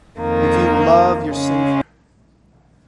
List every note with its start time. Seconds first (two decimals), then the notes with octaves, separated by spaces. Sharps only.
0.20 F2 D#3 A#3
1.31 C#3 G#3 C#4